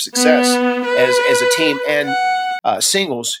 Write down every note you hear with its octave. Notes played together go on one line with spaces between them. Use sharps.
B3
B4
F#5